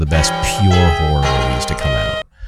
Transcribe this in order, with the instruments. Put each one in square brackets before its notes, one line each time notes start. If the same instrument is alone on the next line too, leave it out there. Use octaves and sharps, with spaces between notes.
[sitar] G2 E3 C#4 [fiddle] G5
[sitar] G#4 E5
G3 C4 A#4
[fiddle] D#5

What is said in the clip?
the best pure horror movies to come out.